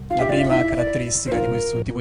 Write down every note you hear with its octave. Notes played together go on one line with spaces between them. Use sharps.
F4 F5
G4 E5
F4 D5
E5
E4 E5
D5
C5
F4 A#4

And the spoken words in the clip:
la, prima caratteristica di questo tipo